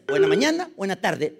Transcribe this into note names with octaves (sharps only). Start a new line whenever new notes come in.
G#4
G4
G#4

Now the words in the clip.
O en la mañana o en la tarde.